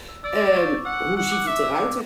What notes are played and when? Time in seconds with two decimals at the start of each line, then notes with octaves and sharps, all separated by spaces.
0.09 E6
0.24 D5 E6
0.40 D6
0.55 C#6
0.70 D6
0.85 F#5 E6
1.17 F#5 F#6
1.32 D6
1.47 E5 D6
1.64 E6
1.78 D6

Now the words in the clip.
Ehm, hoe ziet het eruit?